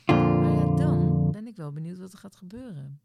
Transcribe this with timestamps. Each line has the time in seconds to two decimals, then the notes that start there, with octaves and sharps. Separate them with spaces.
0.09 F2 A#2 D3 F4